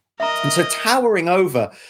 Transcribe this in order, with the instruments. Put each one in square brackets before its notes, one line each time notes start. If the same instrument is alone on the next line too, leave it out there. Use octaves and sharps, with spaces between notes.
[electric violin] A#4 D#5 [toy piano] E5 A#5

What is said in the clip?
And so, towering over